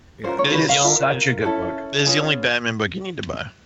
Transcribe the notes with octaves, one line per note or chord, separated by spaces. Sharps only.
C#4 F4 A#4 C5
C#5
C5
B4
F5
F4 A#4 E5
C#4 E4 A4
C#4 F4 G#4 B4